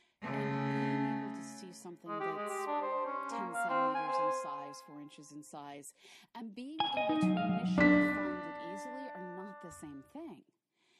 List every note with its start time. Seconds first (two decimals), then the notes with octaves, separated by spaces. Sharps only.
0.22 C#3 A3
2.08 G#3
2.20 G4
2.36 G#3
2.50 G4
2.67 D4
2.82 C5
3.06 C#4
3.31 A#3
3.54 F5
3.70 C4
3.95 G#5
4.09 C5
6.80 G#5
6.97 D#5
7.09 D#4
7.22 F#3
7.37 F5
7.49 F#3
7.78 D4 B6